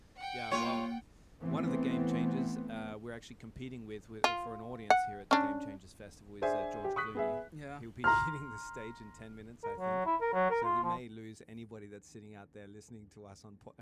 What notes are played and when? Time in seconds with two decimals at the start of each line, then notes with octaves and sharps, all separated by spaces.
0.17 F#5 G5
0.51 G3 A#3 F4 C#5
1.40 E3 A3 B3 C4
4.24 F4
4.90 F#5
5.31 C#4 D4
6.42 D4 G#4 C5 E5 G#5
6.84 G4
6.96 C#6 D#6 F#6 B6
7.15 B3 G#4 E5
8.04 A#5 C6 F6
9.64 A#4
9.79 F#3
10.06 E4
10.21 A#4
10.33 F#3
10.50 A#4
10.64 F4
10.83 F3